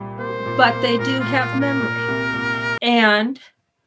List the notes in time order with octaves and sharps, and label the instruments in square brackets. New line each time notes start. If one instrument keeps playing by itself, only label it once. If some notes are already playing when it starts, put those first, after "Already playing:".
Already playing: [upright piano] C2 A#2 G3
[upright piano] A#3 [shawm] C5
[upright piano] A#2
A#3
[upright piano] A#2 [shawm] A#4
[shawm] F4
[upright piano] A#2
[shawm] F4
[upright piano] A#2
[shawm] A#4
[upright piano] A#2
C2
A#2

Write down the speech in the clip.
but they do have memory. And